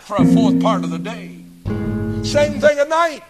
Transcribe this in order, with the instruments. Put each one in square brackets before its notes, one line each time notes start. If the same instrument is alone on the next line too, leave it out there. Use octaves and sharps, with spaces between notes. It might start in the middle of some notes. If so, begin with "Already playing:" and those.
[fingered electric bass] F3 A#3 C4
[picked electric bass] G1 A2 G#3